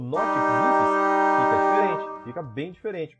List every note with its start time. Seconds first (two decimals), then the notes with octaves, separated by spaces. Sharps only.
0.15 G3 D#4 G4